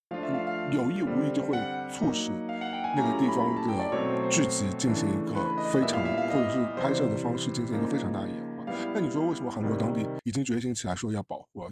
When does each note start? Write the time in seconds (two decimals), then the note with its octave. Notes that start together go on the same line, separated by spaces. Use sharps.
0.11 F3 A3 D4 F4 F5
0.23 E5
0.34 F5
0.47 F5
1.07 D3 G3 C4
1.53 F#5
2.02 F#3 A#3 D#4
2.49 F5
2.61 F#5
2.73 G5
2.84 G#5
2.97 F#3 A3 C#4 E4 G4 A#5
3.13 A#5
3.28 B5
3.44 A#5
3.56 A5
3.69 G5
3.79 D5
3.92 B2 F#3 A3 C4 C#5
4.08 C5
4.24 C5
4.87 C#3 E3 A3 D4
5.35 B4
5.58 D#5
5.82 A#2 G3 B3 E4 E5
5.94 F5
6.05 E5
6.18 F5
6.30 D#5
6.77 C3 E3 G3 C5
7.72 C#3 F3 A#3 D#4
8.67 G3 B3 E4 F5
9.62 C3 D#3 G3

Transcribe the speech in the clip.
嗯有意无意就会促使那个地方的。剧集进行一个非常，或者是拍摄的方式进行一个非常大的演化。那你说为什么韩国当地已经觉醒起来说要保护了？